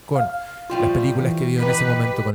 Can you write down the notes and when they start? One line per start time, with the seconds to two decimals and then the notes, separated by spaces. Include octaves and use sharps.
0.16 F5
0.70 F3 G3 A3 F4
1.18 E3
1.59 B3 D#4 G4 B4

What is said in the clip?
con las películas que vio en ese momento, con